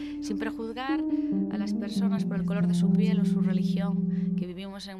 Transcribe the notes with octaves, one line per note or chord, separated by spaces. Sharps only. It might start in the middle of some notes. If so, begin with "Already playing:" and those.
Already playing: D4
D#4
D4
G3
G#3
A#3
G3
F3
F3
G3